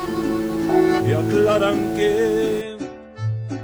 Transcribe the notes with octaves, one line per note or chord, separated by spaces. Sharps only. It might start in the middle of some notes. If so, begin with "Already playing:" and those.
Already playing: E3 F4
A2
A2
E3
E3 F#4
A2
A2
A2
E3
A2
E3
E3
A2